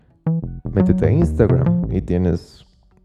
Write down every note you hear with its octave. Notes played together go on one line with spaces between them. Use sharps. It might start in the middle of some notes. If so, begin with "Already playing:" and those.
E3
F1
E1
F#3
G#2
D#2
C3
F3
A1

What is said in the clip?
Métete a Instagram y tienes